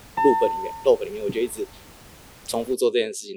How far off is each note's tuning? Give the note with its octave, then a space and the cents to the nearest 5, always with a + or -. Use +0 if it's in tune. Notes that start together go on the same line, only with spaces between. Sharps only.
A5 +40